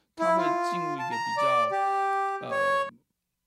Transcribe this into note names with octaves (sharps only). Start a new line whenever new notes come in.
E4
F4
A5
A#5
D5
G4
C#5